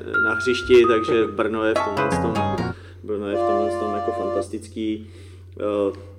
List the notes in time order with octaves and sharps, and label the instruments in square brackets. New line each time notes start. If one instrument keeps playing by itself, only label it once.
[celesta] F6
D#6
[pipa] C#4 E5 C#6 [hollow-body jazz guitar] D#5 A5
[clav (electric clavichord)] C#3 B4 C5 [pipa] E4
[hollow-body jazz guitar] F2 [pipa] G#3
[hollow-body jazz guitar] G2 [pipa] C#4 D#4 G#4
[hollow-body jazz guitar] F2 A#2 F#4 [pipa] A#4
[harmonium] F4 D5